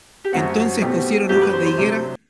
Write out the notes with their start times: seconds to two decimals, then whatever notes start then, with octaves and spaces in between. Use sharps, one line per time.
0.25 G4
0.33 F#2 F#3 A3 C4 F#4
0.82 B1 B2 A3 C4 G4
1.29 F#2 F#3 A3 D4 F#4 G4
1.42 B4
1.53 C5
1.66 C5
1.78 C3 F#3 A3 D4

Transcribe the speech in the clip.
Entonces cosieron hojas de higuera